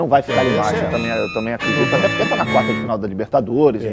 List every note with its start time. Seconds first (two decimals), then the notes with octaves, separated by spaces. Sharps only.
0.27 B4 C5 D5 D#5 A#5
0.59 F2 D#3
0.91 D#6 E6
1.59 E3 C#4 D5 E6 A6
2.45 D2 A2 D3 C#6 A#6